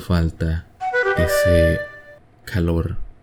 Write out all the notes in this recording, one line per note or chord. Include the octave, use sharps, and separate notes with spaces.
F#5
B4
G4
D#5
D5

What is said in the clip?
falta ese calor